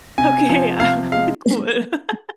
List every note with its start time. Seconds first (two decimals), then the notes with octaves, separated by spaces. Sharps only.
0.18 C3 G#5
0.49 F3
0.80 C3 F5
1.12 G#3 F5